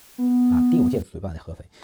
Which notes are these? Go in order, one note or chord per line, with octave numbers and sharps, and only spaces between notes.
B3